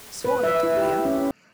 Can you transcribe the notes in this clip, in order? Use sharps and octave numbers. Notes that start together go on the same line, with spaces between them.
B4
E5
E4
G4
C#4